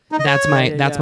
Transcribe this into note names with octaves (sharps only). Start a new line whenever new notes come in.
D#4
D#5
C#5